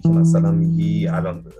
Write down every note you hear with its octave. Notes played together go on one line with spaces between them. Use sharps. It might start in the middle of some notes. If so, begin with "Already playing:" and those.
E3